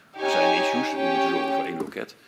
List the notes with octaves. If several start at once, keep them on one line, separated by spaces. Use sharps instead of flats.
D#4 G4 C#5 G#5
C#4 G4 C#5 G5